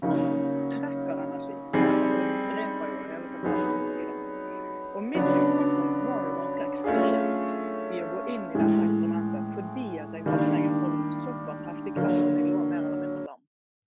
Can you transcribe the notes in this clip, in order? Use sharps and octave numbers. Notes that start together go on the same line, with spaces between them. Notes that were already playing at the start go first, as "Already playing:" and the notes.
C#3 F#3 A#3 D#4
G3 C4 D#4 G#4
F#3 B3 D#4 G#4
C#3 F#3 B3 D4
A3 C#4 F4 G#4
A2 E3 G#3
D#3 G3 A#3 D4
D3 F#3 A#3